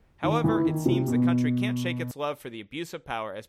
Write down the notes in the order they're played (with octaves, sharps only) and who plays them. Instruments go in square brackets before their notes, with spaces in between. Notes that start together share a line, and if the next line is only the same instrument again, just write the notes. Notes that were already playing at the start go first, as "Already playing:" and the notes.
[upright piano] D#3
E3
D#3
C3
B2